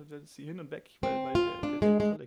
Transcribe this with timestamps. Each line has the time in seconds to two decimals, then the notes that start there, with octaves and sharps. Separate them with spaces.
1.03 C4
1.35 F4
1.63 D4
1.82 G#3
2.00 G#3